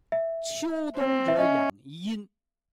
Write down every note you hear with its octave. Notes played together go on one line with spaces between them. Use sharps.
E5
C4
E5
C#4 D#5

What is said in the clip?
秋冬者养阴。